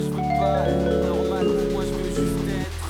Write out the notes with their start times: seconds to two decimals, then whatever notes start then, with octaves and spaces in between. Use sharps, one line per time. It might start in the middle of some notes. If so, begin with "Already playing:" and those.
Already playing: D3 F#3 A3
0.18 F#5
0.30 F5
0.41 D5
0.55 C#5
0.65 F#3 A3 C#4 F4 B4
0.86 B4
0.91 A4
1.16 A4
1.41 F3 G#3 C#4 G#4
2.16 C#3 F3 A3 A4